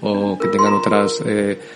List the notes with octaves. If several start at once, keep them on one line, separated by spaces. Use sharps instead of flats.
D4
F4 A#4
C6
F4 A#5
A#4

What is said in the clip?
que tengan otras eh,